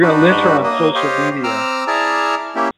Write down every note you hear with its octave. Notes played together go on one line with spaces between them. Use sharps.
D4 D#4 F#4 B4
A#3 D#5
G4 C5 C#5 D#5 F5
C4 A#5 D6 E6 F6
E4 G#4 D5 A5 A#5 F6
A#3 C#4 E4 G4